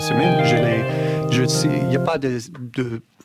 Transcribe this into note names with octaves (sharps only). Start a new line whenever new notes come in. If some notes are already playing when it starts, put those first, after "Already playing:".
Already playing: D#3 G#5
C3 G5
F5
C3 D5
C5
D#3
C3
F3
C3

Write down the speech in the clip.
semaines, je l'ai, il n'y a pas de, de